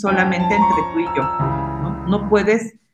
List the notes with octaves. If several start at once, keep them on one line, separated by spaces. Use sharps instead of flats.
G2 F3 C#4 G5
A5
A#5
C#6
C#6
E6
E6
C#2 C#3 E3 G3